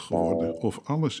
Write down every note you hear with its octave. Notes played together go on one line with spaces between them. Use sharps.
E2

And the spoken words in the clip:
geworden of alles